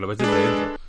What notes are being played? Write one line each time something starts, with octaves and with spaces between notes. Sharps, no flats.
G#3 D4 A4 B4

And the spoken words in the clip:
lo ves desde dentro.